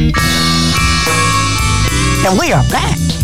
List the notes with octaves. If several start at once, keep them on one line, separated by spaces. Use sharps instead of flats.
D6 E6 G#6 A#6 C#7
C#6 E6 D7 E7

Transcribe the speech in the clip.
And we are back.